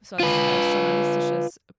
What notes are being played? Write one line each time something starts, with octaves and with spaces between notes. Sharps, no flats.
F4 B4